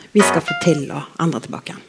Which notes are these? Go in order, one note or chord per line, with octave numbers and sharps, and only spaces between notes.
F#2 B3 C#4 B4 D#5
F5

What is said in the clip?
vi skal få til å endre tilbake.